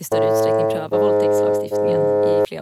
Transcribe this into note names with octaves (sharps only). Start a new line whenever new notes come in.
A2
G#2
G#2